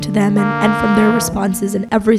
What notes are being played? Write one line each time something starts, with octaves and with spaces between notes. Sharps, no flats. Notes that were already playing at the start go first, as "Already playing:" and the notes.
Already playing: D3
A#3
E3
A#3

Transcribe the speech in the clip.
to them and, and from their responses in every